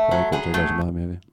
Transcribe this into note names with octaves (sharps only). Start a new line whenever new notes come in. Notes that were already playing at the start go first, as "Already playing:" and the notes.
Already playing: A3 A4
F#3
F#3 G#4
A3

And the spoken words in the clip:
Der er ikke grund til at gøre så meget mere ved.